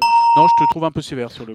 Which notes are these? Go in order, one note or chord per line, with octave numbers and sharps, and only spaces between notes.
A#5